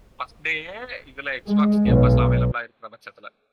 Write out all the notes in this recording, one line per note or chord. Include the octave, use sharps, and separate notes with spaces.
G#3
B1